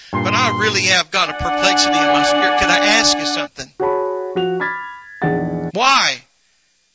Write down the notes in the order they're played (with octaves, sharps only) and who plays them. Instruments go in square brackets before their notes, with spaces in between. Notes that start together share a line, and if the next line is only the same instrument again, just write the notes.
[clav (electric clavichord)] G2 A#2 [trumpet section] C6
[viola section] D4 D5 F#5 G#5
[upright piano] F#4 G#4 C#5 F#5 A5 B5
F3 F#4 F7
B5 D6 F6 G#6 A6 B6
A#1 E2 D#4 G#4 F#5 A6